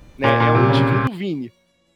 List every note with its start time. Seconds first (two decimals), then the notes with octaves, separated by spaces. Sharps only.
0.24 A#2
0.40 A#2
0.55 C3
0.69 C#3